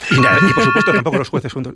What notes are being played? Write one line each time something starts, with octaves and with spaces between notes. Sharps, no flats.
E7
F6
C#6
A6